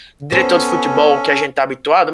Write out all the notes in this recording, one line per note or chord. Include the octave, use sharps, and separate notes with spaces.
B3 C#4 A4 C5